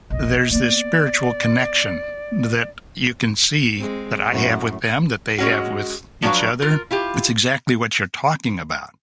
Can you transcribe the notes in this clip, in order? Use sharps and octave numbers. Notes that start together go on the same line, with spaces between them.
E1 A#1 D#5
A#3 B3 D5
G#3 C4
F#2 A2
G#3 C#4 F#4
F3 F#3 D4 F#4 B4 F5
F4 A#4
E4 F4 G4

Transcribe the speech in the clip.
There's this spiritual connection that you can see that I have with them, that they have with each other. It's exactly what you're talking about.